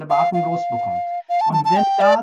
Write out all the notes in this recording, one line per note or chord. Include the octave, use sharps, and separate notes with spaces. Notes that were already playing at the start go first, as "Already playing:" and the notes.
F5
F5
F5
A5
A5
A5
G5
D5